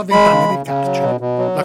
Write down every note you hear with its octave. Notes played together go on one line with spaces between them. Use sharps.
G#3 B5
C#3
C#3
C#3
F#3
B2
B2
F#3